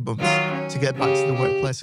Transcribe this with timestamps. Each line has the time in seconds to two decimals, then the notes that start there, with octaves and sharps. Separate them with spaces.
0.20 D#3 F#3 F4
0.52 C#4
0.95 C#3 G4
1.35 G4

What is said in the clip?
months to get back to the workplace